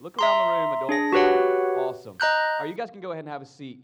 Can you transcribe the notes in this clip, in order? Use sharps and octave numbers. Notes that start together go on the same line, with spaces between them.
E5 A#5 C6
D4 G#4 A#6
F#4 G4 B4 C#5 F#5
D#5 A#5 F#6 G6